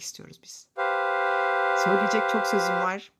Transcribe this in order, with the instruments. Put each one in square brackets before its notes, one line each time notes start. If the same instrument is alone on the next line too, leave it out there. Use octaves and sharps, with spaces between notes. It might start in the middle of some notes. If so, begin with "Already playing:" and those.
[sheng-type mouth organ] G4 B4 C5 F5